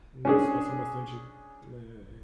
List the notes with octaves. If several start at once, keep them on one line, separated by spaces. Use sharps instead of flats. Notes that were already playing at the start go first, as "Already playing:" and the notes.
C#4 D4 G#4